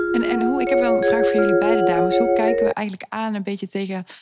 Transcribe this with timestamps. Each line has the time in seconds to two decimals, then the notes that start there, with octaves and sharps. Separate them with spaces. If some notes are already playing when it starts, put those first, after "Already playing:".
Already playing: F4 G#4
0.30 F#5
0.67 C#5
1.03 G#4
1.38 F4
1.75 F#5
2.12 C#5
2.48 A#4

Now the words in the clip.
En, en hoe, ik heb wel een vraag voor jullie beide dames. Hoe kijken we eigenlijk aan een beetje tegen